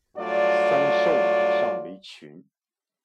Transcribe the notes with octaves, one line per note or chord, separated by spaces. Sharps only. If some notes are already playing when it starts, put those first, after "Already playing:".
G2 F#3 A3 F4 D5